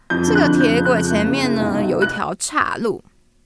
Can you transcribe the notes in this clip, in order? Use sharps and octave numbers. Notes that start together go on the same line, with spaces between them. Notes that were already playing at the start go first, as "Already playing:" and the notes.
F2 G6
D3
F#6
F2
F2 G6
C#3
F#6
F2
F#1
C#3
F#1
B1
B1
F#6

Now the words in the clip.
这个铁轨前面呢，有一条岔路，